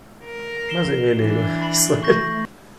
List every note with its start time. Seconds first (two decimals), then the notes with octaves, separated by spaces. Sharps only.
0.24 A#4
0.69 C7 E7 G7
1.17 E3 D4
1.61 B5 C7 F#7
2.03 A3 C#6 G6 A#6